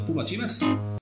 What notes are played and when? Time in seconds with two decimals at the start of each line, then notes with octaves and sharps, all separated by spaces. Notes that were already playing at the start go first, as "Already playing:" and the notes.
Already playing: G#2
0.62 G#2 C4 D#4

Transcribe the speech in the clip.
¿Pumas Chivas?